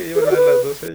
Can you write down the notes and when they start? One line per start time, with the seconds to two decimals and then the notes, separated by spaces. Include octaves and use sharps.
0.16 G#4
0.21 A#4
0.26 D5
0.31 F#4
0.36 B4